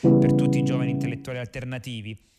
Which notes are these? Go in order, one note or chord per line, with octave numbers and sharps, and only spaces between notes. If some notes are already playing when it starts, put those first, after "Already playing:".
C#3 E3 G3 B3 E4